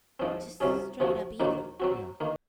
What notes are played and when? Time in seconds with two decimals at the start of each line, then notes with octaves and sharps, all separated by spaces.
0.20 G#2 F3 C4
0.60 C2 C3 F#3 C#4 G#4
1.00 C3 F3 C4 F#4
1.40 A#1 G#2 D#3 F#3 A#3
1.80 F#3 C4 F#4
2.20 D#3 A#3